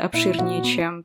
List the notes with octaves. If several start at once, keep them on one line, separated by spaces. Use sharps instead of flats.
A#2 E4
A#2 F#4
B3